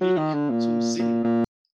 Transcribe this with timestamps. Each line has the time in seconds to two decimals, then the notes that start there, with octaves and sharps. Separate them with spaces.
0.01 F#3
0.17 D#3
0.33 D3
0.50 A#2
0.99 A#2
1.24 A#2